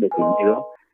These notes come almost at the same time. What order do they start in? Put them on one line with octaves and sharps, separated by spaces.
G#5 B4 A4 D#5 C6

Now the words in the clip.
definido,